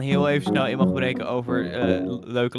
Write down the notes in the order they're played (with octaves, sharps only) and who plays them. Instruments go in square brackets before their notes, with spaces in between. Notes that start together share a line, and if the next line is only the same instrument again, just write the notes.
[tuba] F#2 [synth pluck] F#3
[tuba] G#2 [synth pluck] F#3
[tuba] F#2 [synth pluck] F#3
[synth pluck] B3
[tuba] F2 [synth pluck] F4
[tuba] F#2 [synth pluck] F4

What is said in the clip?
heel even snel in mag breken over eh, leuke